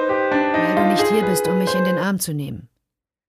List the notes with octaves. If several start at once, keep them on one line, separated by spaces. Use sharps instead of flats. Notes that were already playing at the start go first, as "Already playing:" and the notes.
Already playing: D#4 B4 C5
G4
D4
D#4
F4
G#4
B4
B4
C5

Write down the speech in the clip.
Weil du nicht hier bist, um mich in den Arm zu nehmen.